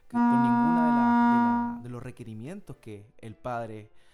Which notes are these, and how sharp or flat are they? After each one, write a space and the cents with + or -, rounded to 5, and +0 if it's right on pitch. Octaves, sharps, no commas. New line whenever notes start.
A#3 +35